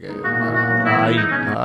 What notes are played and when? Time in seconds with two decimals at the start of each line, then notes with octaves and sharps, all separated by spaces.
0.08 G#3 D#4
0.24 A#2 F#4
0.39 A#3 E4
0.54 A#2 F#4
0.70 F#3 B3 E4
0.85 E3 E4
1.01 G#3 D#4
1.16 B2 D#4
1.32 G#3 C#4 D#4